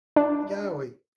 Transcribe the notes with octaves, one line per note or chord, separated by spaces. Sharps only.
D4